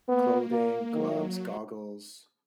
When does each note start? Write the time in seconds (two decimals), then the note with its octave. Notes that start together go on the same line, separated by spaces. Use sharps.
0.08 A#3 B3
0.51 A#3
0.94 D#3 F#3